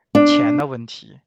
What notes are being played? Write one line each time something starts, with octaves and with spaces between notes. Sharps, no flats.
D4